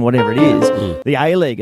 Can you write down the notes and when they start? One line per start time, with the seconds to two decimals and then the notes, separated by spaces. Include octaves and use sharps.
0.18 A#4
0.38 D4
0.62 C4